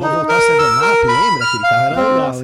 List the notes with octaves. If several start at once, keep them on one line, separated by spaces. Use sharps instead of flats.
D#4
A#4
E6
A#4
B5
F6
F5
C4